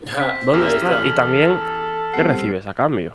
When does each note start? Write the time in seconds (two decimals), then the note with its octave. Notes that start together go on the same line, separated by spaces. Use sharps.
0.20 C4 B6
0.54 E2 C#4 G4 G#4 A#4 E5 F6
0.91 E3 A4 F6 F#7
2.13 G3 B3 C4 G4 F#5 C7